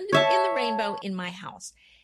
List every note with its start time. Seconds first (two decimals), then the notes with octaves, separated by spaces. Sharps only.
0.13 C#5 E5 A5